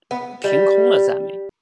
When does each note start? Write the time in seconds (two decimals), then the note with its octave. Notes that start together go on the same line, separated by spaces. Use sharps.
0.11 B3
0.44 G3